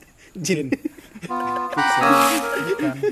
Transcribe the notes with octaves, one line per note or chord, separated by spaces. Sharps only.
B3 F4
F#5 G5 A#5 B5 D6 F#6
A#3 C#4 G#5 D#6 E6
A#4